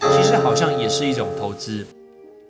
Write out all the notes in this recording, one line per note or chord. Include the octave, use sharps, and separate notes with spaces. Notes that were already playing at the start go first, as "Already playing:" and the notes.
F2 C#3 C4 G#4 A5